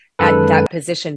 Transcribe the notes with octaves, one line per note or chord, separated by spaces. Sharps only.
F#2 D#3 G#3 A4 B4